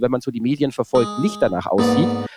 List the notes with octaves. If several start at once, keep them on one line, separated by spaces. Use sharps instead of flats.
G#3
G#2 A#3 B3 D5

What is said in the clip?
wenn man so die Medien verfolgt, nicht danach aussieht.